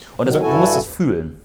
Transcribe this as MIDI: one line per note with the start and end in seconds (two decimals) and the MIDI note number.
0.23 0.41 51
0.23 0.41 54
0.42 0.79 43
0.42 0.79 64
0.42 0.79 66
0.42 0.79 69
0.42 0.79 80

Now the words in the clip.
Und es, du musst es fühlen.